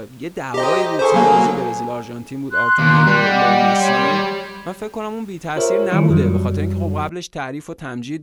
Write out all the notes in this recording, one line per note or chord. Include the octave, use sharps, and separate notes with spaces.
G4 C5 D#5 A#5
G#4 A4 B4 C5 C#6
F#3 A#3
C6 F#6
D#2
G3
D#5 F#5 D6
C#5 C6
F4 G4 A#4 C5 C#5 E5
D#3 E3 G3 E4 F4
F#2 F#3 G3